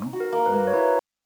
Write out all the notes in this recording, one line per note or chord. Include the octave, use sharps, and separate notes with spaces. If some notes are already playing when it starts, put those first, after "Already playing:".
Already playing: D#4
F#4
A#4
A#3
B4
A#3
C#5
E4 B4